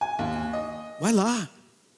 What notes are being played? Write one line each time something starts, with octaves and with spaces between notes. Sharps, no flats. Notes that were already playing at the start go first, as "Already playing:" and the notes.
G#5
D#2
D#5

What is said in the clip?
Vai lá.